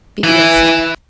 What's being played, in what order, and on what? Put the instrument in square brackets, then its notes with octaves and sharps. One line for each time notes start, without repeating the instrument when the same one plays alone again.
[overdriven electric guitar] E3 E4